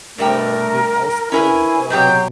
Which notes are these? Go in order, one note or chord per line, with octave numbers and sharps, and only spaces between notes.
G2 G3 A3 A#4 G5
C#4 E4 A#4 B4 G#5
G#2 C3 F#3 G4 G6